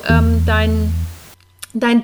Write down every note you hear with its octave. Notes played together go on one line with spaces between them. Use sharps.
E2